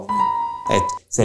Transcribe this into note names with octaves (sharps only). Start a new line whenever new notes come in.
B5
A#5
B5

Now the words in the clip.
la unión. Eh, Se